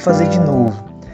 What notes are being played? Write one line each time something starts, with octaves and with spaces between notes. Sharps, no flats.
G2 G3 D4 F4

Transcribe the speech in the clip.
fazer de novo.